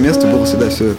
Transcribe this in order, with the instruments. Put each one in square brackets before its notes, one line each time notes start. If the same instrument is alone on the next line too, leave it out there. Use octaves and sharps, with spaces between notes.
[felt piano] C#4